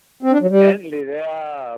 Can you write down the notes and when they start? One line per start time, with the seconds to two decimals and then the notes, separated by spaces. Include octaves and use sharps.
0.23 C4
0.32 D4
0.41 F#3
0.50 G3